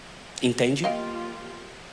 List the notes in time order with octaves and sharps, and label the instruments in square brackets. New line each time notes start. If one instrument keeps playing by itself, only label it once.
[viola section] A#3 F4 G4 [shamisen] D#5 F5 G5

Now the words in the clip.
Entende?